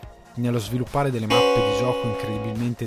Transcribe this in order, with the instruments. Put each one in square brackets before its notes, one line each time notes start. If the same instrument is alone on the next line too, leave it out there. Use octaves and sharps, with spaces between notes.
[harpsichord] C#4 F#4 B4 C5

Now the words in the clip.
nello sviluppare delle mappe di gioco incredibilmente